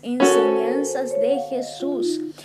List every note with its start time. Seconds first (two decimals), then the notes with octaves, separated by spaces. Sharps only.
0.20 C#4 F#4 A4 A#4
0.43 C5
0.59 A#4
0.66 C5
0.88 C5
1.02 C5
1.11 C#5
1.29 F#5
1.34 F5
1.57 D#5
1.80 F4
1.92 F4
2.03 D#4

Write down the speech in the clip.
enseñanzas de Jesús